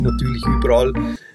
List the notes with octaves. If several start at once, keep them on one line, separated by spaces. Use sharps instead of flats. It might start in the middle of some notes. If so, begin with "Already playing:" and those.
Already playing: A#1 A#2 G3 A#3
E6
E6
A#1 A#2 G3 A#3 D6
A#2 A#3 D4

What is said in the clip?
natürlich überall